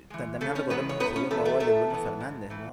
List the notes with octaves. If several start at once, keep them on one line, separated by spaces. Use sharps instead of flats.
E3 G#3
C#3 A3 A4
C#4 C#5
E3 G#3 B3 B4
C#5
A2 B3 B4
C#4 C#5
E3 A3 B3 A4
A3 A4
A2 A3 A4
E3 B3
G#2
E3 A3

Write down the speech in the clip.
también recordemos el segundo gol de Bruno Fernández, ¿no?